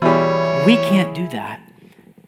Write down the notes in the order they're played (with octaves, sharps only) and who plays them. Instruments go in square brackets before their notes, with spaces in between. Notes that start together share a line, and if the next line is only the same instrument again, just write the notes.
[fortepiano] B2 G3 [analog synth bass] E3 [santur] E4 G#4 [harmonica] C#5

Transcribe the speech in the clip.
We can't do that